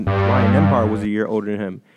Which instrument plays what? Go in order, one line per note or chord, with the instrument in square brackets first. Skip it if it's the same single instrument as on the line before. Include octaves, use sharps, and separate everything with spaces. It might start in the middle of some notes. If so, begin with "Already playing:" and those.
[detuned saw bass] G2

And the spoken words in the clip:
Ryan Nembhard was a year older than him,